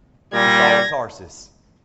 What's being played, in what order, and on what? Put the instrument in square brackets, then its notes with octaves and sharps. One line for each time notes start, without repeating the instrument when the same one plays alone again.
[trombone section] A#2 G3 [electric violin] G#6 A#6